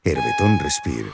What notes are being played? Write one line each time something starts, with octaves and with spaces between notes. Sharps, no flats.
G#5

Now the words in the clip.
Herbetón Respire.